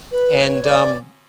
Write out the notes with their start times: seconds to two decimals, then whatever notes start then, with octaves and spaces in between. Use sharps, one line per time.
0.12 B4
0.38 C#5
0.63 D5